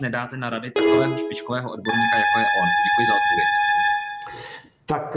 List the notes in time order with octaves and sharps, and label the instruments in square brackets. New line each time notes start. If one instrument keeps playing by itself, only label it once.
[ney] E4 [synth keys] G#4
[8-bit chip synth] G#5 A6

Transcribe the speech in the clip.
nedáte na rady takového špičkového odborníka, jako je on? Děkuji za odpověď. Tak